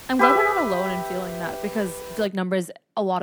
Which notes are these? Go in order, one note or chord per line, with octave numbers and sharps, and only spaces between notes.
G4 B4 E5